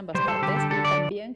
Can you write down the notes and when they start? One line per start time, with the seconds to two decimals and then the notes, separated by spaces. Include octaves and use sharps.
0.15 G3 C5
0.28 A4
0.42 D3 G4
0.56 A4
0.70 D3 A4
0.85 D5